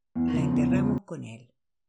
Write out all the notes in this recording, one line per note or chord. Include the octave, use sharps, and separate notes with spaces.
E2
C#3 F3
E2
C#3 F3